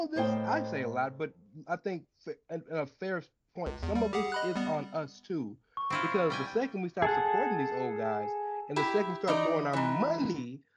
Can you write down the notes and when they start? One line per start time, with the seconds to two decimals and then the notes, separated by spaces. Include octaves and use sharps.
0.16 A2 A#3 C5 D#5 G5
3.66 C#2
3.83 E2
3.95 G3
4.13 G4 G#4 F#5
4.32 D#5 B5 F#6
4.56 G3 B3
5.77 C#6
5.90 C4 E4 F4
6.30 G3 G5 G#5
7.02 G#4 A4 F#5
8.76 E4 G4
9.27 E3 D#4 D5
9.73 G#2 E3